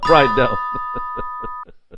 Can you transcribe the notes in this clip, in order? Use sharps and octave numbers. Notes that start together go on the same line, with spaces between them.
B5 D#6 A6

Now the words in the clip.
pride down.